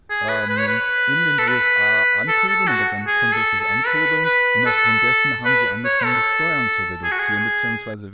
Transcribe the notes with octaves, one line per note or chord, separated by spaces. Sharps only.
G#4
B4
B4
C#5
B4
A4
B4
A4
A4
F#4
G#4
A4
A4
B4
B4
A4
B4
C#5
A4
G#4
F#4
G#4